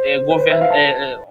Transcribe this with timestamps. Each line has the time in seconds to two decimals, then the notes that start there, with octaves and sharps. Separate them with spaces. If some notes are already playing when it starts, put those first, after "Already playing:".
Already playing: C5
0.30 B4
0.41 C5
0.50 E5
0.61 F5
0.70 A5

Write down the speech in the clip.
é, govern... É, é,